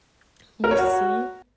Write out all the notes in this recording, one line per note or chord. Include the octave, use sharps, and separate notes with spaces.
A#4
C#5
F#4